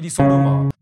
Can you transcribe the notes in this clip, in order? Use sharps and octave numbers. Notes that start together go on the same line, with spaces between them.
C#3